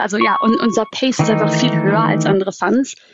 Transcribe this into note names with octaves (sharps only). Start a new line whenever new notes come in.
C#6
D#3 E3 A3 D#4